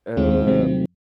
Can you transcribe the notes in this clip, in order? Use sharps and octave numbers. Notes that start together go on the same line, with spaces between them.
D#2 D#3 G#3 C4 F4
C3 D#3 F#3 A3 C4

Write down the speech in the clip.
Euh...